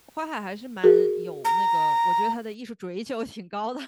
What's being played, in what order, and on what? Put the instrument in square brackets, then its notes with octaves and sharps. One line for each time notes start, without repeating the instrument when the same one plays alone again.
[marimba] F#4 G#4 A#4
[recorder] A#5